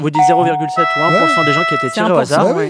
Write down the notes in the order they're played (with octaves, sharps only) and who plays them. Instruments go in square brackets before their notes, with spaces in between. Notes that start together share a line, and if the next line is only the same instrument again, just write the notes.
[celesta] F#5 A#5
[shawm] E5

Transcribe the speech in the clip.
Vous dites 0,7 ou 1% des gens qui étaient C'est tirés au 1%, hasard.